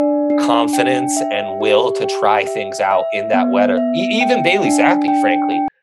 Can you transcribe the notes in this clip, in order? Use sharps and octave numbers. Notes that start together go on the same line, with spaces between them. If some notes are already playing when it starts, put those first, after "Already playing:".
Already playing: D4 D5
D4
G5
E5
G4
G5
E5
E5
B3
E5
G5
D4
G5
G5